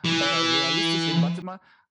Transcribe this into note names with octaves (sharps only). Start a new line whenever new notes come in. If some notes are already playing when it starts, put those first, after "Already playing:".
E3